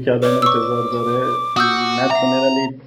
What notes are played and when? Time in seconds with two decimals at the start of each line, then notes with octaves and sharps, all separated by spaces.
0.22 B4 C#5 D5 D6
0.42 C#6 E6
1.57 F#4 D#6 E6 G6
2.11 E5 F#5 A#5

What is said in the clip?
که آدم انتظار داره نتونه ولی